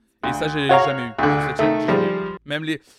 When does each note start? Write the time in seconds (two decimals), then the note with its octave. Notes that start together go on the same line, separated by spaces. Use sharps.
0.23 D2
0.69 F#4 C#5 F5 A#5
1.18 D2 D3
1.59 D#3 A3
1.88 F3 G3 G#3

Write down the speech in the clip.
Et ça, j'ai jamais eu. Sur cette chaîne, j'ai jamais eu. Même les,